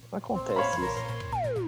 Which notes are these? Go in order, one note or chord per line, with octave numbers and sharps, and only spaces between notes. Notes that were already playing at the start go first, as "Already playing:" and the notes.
C4
C5 C#5 F5 B5
A#4
C6